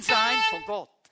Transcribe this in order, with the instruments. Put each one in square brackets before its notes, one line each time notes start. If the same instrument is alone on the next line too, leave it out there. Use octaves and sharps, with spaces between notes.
[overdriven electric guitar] A4